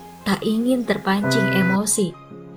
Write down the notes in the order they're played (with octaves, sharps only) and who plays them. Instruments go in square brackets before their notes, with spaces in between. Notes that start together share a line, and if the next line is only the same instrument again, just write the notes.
[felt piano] C3 [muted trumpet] B4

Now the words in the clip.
tak ingin terpancing emosi.